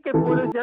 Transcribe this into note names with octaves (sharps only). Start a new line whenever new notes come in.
E3 A4
E3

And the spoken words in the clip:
que puedes ya